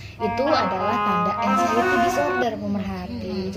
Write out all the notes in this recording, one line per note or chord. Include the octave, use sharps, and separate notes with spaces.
A#3
C#4
C4
F#3
G#3
A#3
C4
F4
D#4
F4
F#4
F4
F#4
F#4